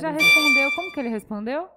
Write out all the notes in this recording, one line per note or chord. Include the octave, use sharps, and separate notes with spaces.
D6